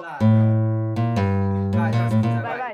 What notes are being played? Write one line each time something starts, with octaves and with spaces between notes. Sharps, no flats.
A2
A#2
G2
A2
A#2
A2
A#2